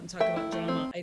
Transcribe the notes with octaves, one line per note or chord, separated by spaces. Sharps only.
A3 E5 G5
E4
A3
C4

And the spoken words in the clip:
and talk about drama, I